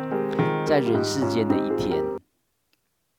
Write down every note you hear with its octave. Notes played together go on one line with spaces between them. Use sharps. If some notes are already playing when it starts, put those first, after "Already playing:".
Already playing: D#3 C4
G#3 G4 A#4
A#4
D#3 F4 G#4
G3 G4 A#4
F4
G#2 D#4 G4
G#2 C#4 F4
C4 D#4 G4
F4 G#4
G3
G4 A#4